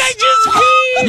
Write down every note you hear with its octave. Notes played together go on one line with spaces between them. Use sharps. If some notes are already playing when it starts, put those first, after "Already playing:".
E6
E6
D#6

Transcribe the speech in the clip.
I just peed.